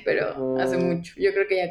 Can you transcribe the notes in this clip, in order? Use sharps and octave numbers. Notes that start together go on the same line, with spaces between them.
C3